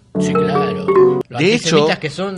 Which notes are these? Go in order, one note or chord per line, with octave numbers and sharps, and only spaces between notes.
F#2 D3 F#3 A3
A#4
G#4
G4
C#3 F#3 B3 F#4